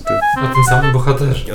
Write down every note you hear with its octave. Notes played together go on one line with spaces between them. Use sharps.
E5
G#5
C4
C6
F#5
A4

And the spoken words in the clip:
Te, O tym samym bohaterze.